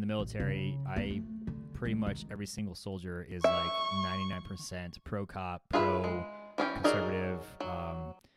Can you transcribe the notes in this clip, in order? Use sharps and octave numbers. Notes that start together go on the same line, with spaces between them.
A1
C#3
A#3
A3
D3
G#3
D#3
E5 C#6
F4 G#4 B4 E5
G#3
E3 C#4 G#4 G5
F#3 D#4 G#4 A#4 D5
F#3